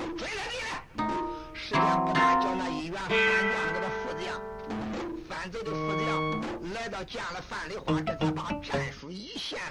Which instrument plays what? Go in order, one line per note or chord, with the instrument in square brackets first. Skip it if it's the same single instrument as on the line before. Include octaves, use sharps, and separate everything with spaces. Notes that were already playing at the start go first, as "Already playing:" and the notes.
[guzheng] D#4
E3 F#3 C4 E4
C4 F4 F#4 A4 A#4
[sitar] G3 A3
[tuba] D#3 [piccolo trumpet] C#6
[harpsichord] D#3
E5
D#3
D4
C#3